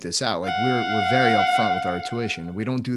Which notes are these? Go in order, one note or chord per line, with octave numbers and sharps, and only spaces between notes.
F5 F#5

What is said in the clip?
this out. Like we're, we're very upfront with our tuition. We don't do